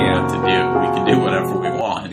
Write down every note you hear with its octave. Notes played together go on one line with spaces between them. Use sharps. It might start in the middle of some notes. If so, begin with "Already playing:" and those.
Already playing: F2 C3 D#3 A#3 C#4 F#4 A#4
F#4 A#4
F4 G#4
C3 F3 G#3 C4 F#4
F5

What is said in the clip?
Yeah. what to do. We can do whatever we want.